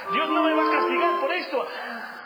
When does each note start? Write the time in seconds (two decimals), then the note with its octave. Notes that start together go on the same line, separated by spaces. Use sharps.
0.04 G4 D6
0.26 D#4 C6
0.38 D6
0.50 A4 C6
0.72 F4
0.95 G4 C6